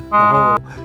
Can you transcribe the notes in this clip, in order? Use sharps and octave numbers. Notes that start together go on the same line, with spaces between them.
G#3
G#3